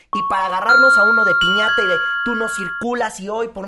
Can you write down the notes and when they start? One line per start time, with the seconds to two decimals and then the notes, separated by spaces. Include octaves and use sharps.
0.13 C#6
0.69 F6
1.41 F#7
1.68 G#6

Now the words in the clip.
y para agarrarnos a uno de piñata y de tú no circulas y hoy por